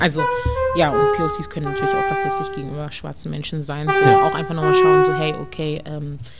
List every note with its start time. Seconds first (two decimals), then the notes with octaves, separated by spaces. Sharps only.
0.18 B4
0.55 C5
0.92 G#4
1.66 G4
3.88 G4
4.62 F#4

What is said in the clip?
Also ja, und POCs können natürlich auch rassistisch gegenüber schwarzen Menschen sein. So Ja. auch einfach nochmal schauen, so hey, okay, ähm,